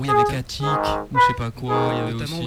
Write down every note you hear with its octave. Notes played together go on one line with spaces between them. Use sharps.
G#4
G#2 D#3 G#4
B4
G#2 D#3 G#4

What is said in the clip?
oui, avec Twitter. Attic ou je sais pas quoi. Il y avait Notamment, aussi...